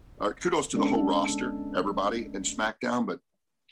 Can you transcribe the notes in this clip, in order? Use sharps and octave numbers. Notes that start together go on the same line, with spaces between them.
G#3 B3 C#4 D4 A4